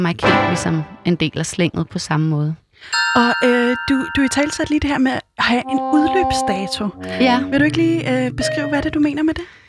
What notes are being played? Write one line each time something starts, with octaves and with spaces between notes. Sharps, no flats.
E2 G#2 C3 G3 D4 E4
A#5 E6 F6 G6 A6 F7
C4
F#2
B2 D3
D#5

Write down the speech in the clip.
mig ikke helt ligesom en del af slænget på samme måde. Og øh, du, du i tale lige det her med at have en udløbsdato. Ja. Vil du ikke lige øh, beskrive, hvad det du mener med det?